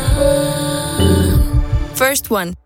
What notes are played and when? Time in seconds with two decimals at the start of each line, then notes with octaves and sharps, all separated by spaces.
0.17 C#5 D5
0.98 F1 F#3 F#7